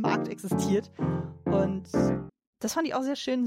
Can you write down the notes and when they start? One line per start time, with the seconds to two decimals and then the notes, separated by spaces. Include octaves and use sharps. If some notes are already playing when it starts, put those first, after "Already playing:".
0.04 D3 F3 A#3 D#4 G4
0.51 F#2 D3 F#3 A3
0.99 F2 C3 D#3
1.46 F2 D3 F3
1.94 C2 C3 F3 A3 D4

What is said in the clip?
Markt existiert. Und das fand ich auch sehr schön.